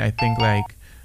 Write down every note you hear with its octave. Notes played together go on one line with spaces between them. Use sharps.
F5 A5
F#5 A#5